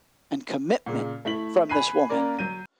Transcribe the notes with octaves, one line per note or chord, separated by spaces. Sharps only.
A#2 C#3
A3 E4 B6 F#7
G#5 B5 F#6 C7 D#7
A#3 C#4 A#4 D5
F#3 G6 D#7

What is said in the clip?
and commitment from this woman.